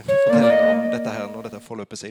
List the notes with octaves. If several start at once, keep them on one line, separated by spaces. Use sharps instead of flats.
C#5
A#3 D5
D5
D#5